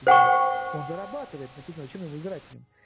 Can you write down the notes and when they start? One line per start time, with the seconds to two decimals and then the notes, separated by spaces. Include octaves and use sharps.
0.07 C5 F#5 G5 C#6